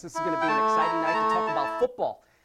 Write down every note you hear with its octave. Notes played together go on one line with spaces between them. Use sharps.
E4
G5
A3 A5
E4 A#5
A5
A3 A#5
A#5
E4 A5
A5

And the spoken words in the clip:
This is going to be an exciting night to talk about football.